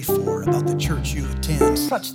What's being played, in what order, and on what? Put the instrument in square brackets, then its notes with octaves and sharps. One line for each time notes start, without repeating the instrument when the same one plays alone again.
[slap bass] G2 [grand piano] G4
[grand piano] A4
[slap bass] D3 [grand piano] F4
[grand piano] F4
[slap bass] C2
C3
[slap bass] D4 [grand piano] A4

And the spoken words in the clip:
for, about the church you attend, such